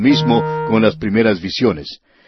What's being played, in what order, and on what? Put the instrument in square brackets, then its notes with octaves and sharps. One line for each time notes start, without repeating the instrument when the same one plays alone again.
[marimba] D#3 [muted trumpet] A#4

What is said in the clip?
mismo con las primeras visiones.